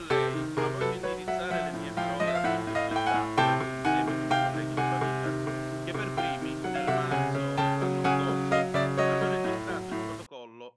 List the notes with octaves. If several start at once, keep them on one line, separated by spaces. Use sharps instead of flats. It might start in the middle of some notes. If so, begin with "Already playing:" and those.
C3 G4 A4
D#3
C3 G#4 A#4
F#3 A4 B4
F#3 B4 C#5
F#3 E5 F#5
F3 E5 F#5
A2
F3 F5 G5
F3 D#5
E5
F5
A2 E5 F#5
A2
D#5 F5
A2 G5
F#5 G#5
A2
C3 G5 A5
C3
D#3 F#5 G#5
C3
C3 F5 G5
D#3
C3 F#5 G#5
C3
D#3
C3
D#3
C3
C3 F5 G5
D#3
F#3 F#5
F5
C3 E5 F#5
C#3 F#5 G#5
C#3
C#3 G5 A5
F#3
C#3 F#5 G#5
F#3
F#3 D#5 F5
C#3 D5 E5
F#3 C#5 D#5
F#3
A2
F#3
A2